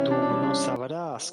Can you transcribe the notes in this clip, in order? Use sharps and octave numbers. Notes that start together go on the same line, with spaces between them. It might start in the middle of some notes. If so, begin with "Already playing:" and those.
Already playing: C3 E3 C#4
D4
D4
G3 C#4
D4
C#4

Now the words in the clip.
tú no sabrás